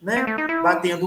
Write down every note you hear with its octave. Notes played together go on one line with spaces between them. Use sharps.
C4
A3
D#4
E4